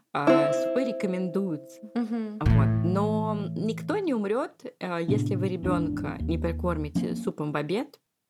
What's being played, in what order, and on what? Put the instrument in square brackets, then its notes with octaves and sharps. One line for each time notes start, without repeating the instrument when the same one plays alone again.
[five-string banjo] C4 E4
[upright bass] A2 E3
[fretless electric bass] A2 C3 B3 D4
G#1 E2 C4 D4
D#2
F3 A#3 C4 C#4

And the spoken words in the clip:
супы рекомендуются. Угу. Вот. Но никто не умрет, если вы ребенка не прикормите супом в обед,